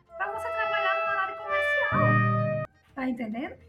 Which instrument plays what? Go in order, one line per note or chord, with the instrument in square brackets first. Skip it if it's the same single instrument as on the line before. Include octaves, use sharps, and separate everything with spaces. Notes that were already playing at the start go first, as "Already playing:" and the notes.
[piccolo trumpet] E5
D5
[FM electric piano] A#2 D3 G3 [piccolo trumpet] D#5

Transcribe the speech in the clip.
para você trabalhar no horário comercial. Tá entendendo?